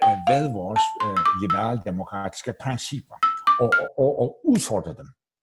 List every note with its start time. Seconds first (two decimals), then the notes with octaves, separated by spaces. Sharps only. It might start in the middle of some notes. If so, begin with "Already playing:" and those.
0.02 G5
0.27 F5
0.76 A5
1.00 C6
1.17 E6
1.26 D6
1.50 E6
3.23 E6
3.47 D6
3.72 F6